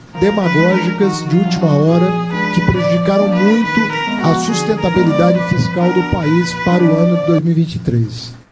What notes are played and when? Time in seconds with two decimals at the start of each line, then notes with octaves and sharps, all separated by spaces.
0.15 F3 A#4
0.44 B4
0.58 G#3 D4
0.73 A#4
1.02 D#3 F#4
1.31 F4
1.45 F#3 D4
1.60 F#4
1.89 A#2 G#4
2.32 G#3 D4 B4
2.76 F3 D5
3.05 D5
3.19 A#3 D4
3.34 B4
3.63 D#3 B4
3.92 A#4
4.07 G#3 B3
4.21 F#4
4.50 D3 G#4
4.80 A#4
4.94 G#3 B3 D4
5.08 D5
5.37 F3 B4
5.81 B3 D4 A#4
6.24 A#2 B4
6.53 B4
6.68 F#3 D4
6.82 D5
7.12 F3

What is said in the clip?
demagógicas de última hora que prejudicaram muito a sustentabilidade fiscal do país para o ano de 2023.